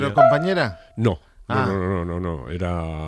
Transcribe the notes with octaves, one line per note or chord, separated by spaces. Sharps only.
E5 F5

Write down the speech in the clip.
Pero compañera, No, no, Ah. no, no, no, no, era...